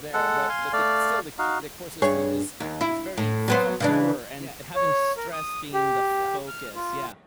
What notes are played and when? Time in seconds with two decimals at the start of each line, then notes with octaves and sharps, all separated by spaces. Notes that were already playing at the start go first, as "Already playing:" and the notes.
0.14 G#3 A4 F#5
0.49 F5 G#5 C6
0.73 A3 D5 F5
1.38 D#4 F#4 F5
2.02 G2 G#4 C#5
2.60 D#2
2.81 E4
3.18 A2
3.48 F#3 B3 C5
3.80 C#3 E3 D4
4.75 C#5
5.17 A#4
5.33 D#6
5.74 G4
6.48 F6
6.75 F4